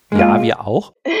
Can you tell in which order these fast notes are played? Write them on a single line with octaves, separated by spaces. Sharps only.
G#3 A#3 F4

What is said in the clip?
Ja, wir auch.